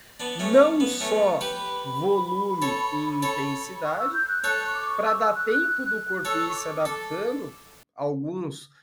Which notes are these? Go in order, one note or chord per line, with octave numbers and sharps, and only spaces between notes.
B3 D4
A3 C#4
B3
A3 C#4
G4 B4 B5
A4 C#5
A4 C#5
C#6
F#6
E6
G6
F#6
A4 C#5 F#6
C#6
D6
C#6
E6
E6
F#6
F#6
A4 C#5 E6
C#6
D6
A4